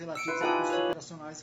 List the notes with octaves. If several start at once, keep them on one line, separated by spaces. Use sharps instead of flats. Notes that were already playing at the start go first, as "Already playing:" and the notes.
E6 C#7 D7
E4 B4 C6
F3 D#4 E4 G4 A4 G#5
B4 C#5